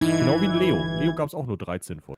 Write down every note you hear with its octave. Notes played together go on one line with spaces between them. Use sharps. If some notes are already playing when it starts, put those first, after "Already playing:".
G1 E3 D#4 E4 G#6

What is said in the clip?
Genau wie ein Leo. Leo gab es auch nur 13 von.